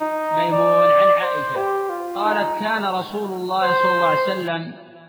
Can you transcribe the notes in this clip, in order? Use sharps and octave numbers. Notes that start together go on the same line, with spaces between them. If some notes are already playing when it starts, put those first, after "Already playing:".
Already playing: D#4
D5
C5
G4
F4
D#4
C5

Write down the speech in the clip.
ميمون عن عائشة قالت كان رسول الله صلى الله عليه وسلم